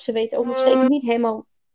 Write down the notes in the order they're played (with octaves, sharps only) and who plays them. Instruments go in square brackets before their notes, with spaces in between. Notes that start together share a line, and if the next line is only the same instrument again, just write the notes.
[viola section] C4